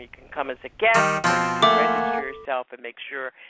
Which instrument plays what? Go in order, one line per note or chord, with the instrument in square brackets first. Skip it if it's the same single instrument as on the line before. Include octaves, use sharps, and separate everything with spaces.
[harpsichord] D#3 G3
[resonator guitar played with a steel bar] B2 [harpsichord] F3 C4
[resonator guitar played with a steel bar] A3 [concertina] A#3 F#5 G#5 [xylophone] D6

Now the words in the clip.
You can come as a guest or you can register yourself and make sure